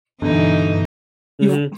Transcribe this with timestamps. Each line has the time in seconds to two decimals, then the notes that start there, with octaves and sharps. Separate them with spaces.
0.22 G2 B2 D3 E3 D#4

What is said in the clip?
Mm-hmm.